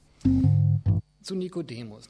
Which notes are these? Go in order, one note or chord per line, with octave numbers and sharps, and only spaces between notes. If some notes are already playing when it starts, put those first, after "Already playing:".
F#1 C4
G#2 D3
A1 G2